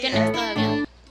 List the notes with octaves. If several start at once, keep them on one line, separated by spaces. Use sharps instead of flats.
A2 E3 A3 B3
E4
A2 E3 A3 D4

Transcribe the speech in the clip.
¿Tienes todavía?